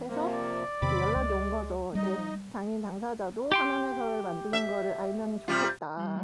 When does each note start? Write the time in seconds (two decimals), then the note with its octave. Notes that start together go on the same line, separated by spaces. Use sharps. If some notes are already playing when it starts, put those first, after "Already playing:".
0.09 C3 F3 A#3
0.33 D5
0.82 E2 C3 D#3 C4 B5 D6
1.16 C#2 G#3
1.95 G3 D#4 D#5
3.52 G4 G5 C6
4.53 E5
5.48 C3 G3 F4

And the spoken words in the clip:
해서 이제 연락이 온 거죠. 네. 이제 장인 당사자도 화면 해설을 만드는 거를 알면 좋겠다.